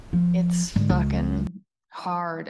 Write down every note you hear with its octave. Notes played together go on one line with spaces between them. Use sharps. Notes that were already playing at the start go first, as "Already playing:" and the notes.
F3
G#2 D3
C#2